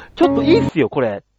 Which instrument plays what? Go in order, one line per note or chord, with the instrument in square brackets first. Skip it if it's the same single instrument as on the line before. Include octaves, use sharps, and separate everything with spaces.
[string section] F2 C3 F#3 A3 D#4 [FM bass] C#4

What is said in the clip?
ちょっといいっすよ、これ。